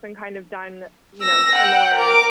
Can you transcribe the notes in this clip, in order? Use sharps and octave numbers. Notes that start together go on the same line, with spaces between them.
E6 A#6
F#5 G5
A#4 D6